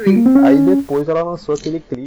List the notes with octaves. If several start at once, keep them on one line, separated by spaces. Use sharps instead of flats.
G3
A#3
C4
C#4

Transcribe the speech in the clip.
aí depois ela lançou aquele clipe.